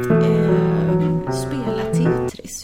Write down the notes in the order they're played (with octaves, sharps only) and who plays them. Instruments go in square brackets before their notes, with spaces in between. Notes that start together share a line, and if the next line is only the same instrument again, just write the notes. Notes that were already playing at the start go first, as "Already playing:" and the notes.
Already playing: [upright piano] B2
[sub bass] E3 [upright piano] A3
[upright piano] F#3
F#3
C3
A3
[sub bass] E3
[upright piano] B2